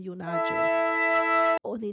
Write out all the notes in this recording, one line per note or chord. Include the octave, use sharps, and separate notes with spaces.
E4 A4 E5